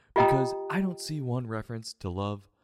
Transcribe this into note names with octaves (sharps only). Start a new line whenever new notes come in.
F4 G4 D#5 G5 A#5 D#6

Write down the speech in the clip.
because I don't see one reference to love